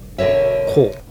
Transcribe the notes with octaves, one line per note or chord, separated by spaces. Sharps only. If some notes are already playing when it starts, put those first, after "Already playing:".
B2 D3 A#4 C#5 E5